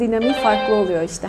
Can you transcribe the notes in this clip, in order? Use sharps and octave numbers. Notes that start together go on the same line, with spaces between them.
D5
G5
C5
G5
C5